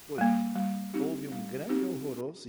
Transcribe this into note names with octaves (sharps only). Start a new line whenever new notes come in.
G3 A#3
G3
C4 D#4 G4
G3
C4 D#4 G4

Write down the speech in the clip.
coisas. Houve um grande alvoroço